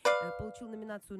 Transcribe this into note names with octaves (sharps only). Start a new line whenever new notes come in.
B4 D5 F5